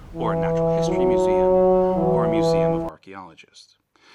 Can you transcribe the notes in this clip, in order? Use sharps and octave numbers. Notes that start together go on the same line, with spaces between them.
E3
F#3
E3
E3